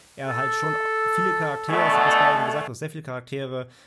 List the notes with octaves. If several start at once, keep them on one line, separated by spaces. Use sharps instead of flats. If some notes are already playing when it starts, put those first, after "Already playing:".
A4
B2 D3 A3 G#5